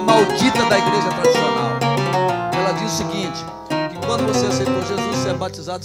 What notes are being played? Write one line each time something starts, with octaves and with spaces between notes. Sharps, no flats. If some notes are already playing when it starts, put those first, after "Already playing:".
Already playing: F#3
D#3 D#4
D#2 G4
G#4
G3 A3 A4
A#3 A#4
E3
A#3 A#4
D#3
D#3
B4
G3 A#3 A#4
C3
C#3 A#3 A#4
G3 G4
F3
F#3 F#4
A#2 F3 F4
E3 F#3 E4
D#3
G2
E3
G#2
D#3 F3 D#4
F3
C#3 C#4
G2 C3 C4
C4
B2 B3
E3
C3 C4
F#2 C3 C4
A#3
F#2
A#3
C3 E3 C4